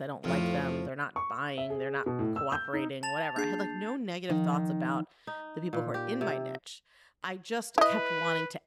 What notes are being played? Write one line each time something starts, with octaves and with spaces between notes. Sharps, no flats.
F2 A2 F3
C#6
E5
G#4
B2
A2
E6
G6
D#4
A5 A6 F7
A#3 D4 G#4 G6 C7
D#3 F3
D#4
A#2
G4
C3
E4 B4 D#5